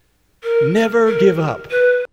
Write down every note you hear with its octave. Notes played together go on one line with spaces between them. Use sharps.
A#4
A#4
B4